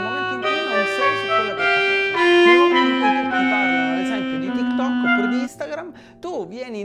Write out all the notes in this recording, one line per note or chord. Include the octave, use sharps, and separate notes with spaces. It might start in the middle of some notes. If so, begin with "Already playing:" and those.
Already playing: F#4
G4 D#5
D5
C#5
E5
G4 F5
F4 B5
C6
C4 B5
G#5
C4 F#5
B3
F5